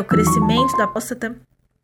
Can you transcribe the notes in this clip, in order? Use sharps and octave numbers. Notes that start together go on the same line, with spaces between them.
E2 D#3 F#3 E6
C#6
A5
C6
C6